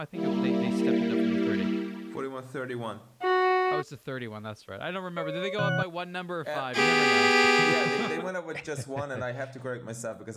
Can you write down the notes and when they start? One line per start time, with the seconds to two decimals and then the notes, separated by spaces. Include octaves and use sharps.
0.12 G3 A#3 E4
3.23 F#4
5.16 C#5
5.59 C3 E3 C#5 F#5 F#6
6.74 B3 G4 G#4